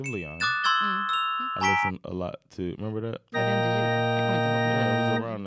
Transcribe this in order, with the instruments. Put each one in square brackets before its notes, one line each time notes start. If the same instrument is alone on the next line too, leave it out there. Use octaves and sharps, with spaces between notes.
[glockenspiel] C#7 E7
D6 D#6 F#6 A6 E7
C6 C#6 E6 G#6 A6 G7
E6 F7
G#5 A#5 C#6 B6 D7
[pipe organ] A#2 A#3 D#5 G5 A#5 A#6